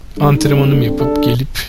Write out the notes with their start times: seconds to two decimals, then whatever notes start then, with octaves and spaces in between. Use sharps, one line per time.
0.16 D3 G3
0.35 D#4
0.44 G3 D4 A4
0.54 C4
0.72 D3 A#3
0.87 C4
1.00 G3 D4 A4
1.15 D4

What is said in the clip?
antrenmanım yapıp gelip